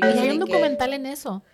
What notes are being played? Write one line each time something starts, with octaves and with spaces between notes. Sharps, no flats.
A3 A4 C#5
D5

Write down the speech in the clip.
Yo y hay un que- documental en eso.